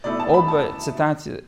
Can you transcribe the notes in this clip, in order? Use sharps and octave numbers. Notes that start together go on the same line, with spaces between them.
B2 A3 E4 D5
A5
B5
A5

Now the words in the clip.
Оба, цитаты,